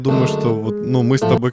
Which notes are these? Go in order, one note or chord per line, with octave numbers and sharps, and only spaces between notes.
F#2 D3 G#3 A3
G#3
A2 F3 A3